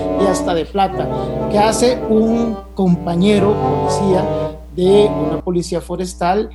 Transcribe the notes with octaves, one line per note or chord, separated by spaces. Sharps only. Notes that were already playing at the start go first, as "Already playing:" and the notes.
Already playing: F#2 D3
F#3 F#4
D2 C3 D#3 F#3 F#4
A4
G3 G4
A3 A4
A#3 A#4
A3 A4
A#3 A#4
A3 A4
G3 G4
G3 G4
G2 D3
A#2 A#3
C3 C4
F#3 F#4
D#3 D#4
F#2 D3
A#3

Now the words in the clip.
y hasta de plata. ¿Qué hace un compañero policía de una policía forestal